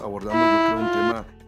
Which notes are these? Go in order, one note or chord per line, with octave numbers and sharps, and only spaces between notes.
E4
F4